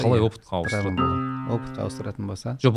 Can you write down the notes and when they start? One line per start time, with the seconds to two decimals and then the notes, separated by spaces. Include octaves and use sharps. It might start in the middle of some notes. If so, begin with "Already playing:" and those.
0.65 G#6 C#7
0.97 C3 D#6 E6 F7